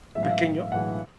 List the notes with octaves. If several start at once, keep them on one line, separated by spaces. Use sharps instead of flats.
B1 A2 E3 G#3 E5
F5
E5
B1 A2 E3 G#3 F#5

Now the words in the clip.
pequeño